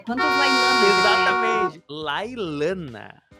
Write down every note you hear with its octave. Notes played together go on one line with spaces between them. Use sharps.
F#4 A#4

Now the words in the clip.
Quantas Lailanas Exatamente. Lailana.